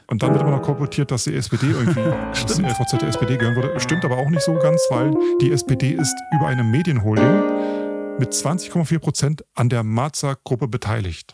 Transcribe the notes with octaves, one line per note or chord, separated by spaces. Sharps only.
E3 G3 G#3
C5
A1
G5
E4
B4
G#6
C5
B2
A6
C#5
C5
D#4
F4
C4
F#5
G#5
G6
G#3 A#3 C4 D4 G4